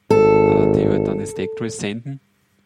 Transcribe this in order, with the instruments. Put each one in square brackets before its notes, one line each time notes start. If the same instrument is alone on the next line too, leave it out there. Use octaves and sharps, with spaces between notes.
[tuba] G#1 [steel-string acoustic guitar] A4